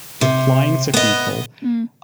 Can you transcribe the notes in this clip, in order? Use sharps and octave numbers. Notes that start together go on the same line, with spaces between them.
C3
B3 D#5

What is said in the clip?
replying to people, mm.